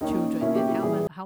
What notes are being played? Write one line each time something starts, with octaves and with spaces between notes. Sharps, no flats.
D#2 D#3 A#3 C#4 D#4
B2 A#3 C#4 E4
G4
E4
E3 G3 G#4